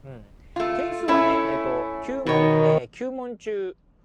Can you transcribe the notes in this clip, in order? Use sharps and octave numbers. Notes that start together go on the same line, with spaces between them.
A3 F4
A3 C#4 E4
B2 D#3 C#5